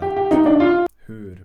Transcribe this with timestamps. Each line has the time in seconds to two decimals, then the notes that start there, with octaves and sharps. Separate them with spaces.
0.02 G4
0.16 G4
0.31 D#4
0.46 D4
0.60 F4